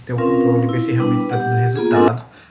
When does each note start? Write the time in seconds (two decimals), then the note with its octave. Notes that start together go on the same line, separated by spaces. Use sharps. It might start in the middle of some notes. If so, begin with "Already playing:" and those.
0.18 C4 C#4 F4 A#4 B4 F5
0.69 E4
1.00 G3 B3 D4 B4
1.30 G4 F#5
1.76 A#3 B3 F4 G#4
1.93 C4 D4 F4 A4 A#4 G#5